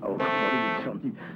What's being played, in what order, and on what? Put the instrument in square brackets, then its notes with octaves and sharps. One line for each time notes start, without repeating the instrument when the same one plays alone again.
[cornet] A3 [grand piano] C4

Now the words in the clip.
Alors, vous comprenez, bien sûr, on dit,